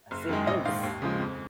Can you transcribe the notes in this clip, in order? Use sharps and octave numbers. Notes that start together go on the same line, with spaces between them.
F#1
F#2 D#3 G#3
A#1 D#5
G#2 D#3 F5
D#2
C#3 F3 G#3
F2